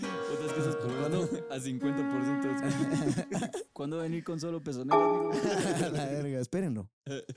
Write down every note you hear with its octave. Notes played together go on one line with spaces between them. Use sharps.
A#3 C#4 F#4 G4 B4
C#4 D#4 A#4 E5
A#3 C6
C#4
D4 G#4 E5 G#5 A5 D6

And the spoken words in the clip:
Puta, es que esos colores están a 50% de descuento. ¿Cuándo venir con solo pezoneras, amigo? A la verga, espérenlo.